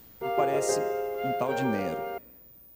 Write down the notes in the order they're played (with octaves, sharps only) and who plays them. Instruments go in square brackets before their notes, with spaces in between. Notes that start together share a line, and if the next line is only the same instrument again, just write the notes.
[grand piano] G4 A#4 [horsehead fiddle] F5
[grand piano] F4 G#4
[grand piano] C5 D#5 [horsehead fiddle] F5
[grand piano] G#4 C5
[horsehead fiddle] F5
[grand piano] A#4 C#5 [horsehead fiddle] G5
[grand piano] G4 A#4
[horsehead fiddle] F5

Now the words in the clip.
Aparece um tal de Nero.